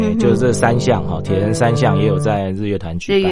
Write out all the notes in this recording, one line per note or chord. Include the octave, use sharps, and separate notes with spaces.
G1
E3
D3